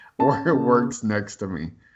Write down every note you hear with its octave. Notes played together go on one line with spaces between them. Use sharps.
C#4 A5
C#3